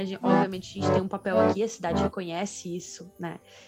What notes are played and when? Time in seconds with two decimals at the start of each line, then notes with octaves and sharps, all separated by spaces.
0.24 E3 G3 B3
0.78 G2 D3 F#3
1.32 G2 F#3 A3
1.88 E2 D3 G3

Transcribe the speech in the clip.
A gente, obviamente a gente tem um papel aqui, a cidade reconhece isso, né?